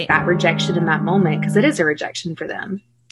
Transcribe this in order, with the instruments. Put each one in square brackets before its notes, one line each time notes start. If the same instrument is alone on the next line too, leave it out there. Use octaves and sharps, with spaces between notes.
[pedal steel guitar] D#3 G3 G#3 C#4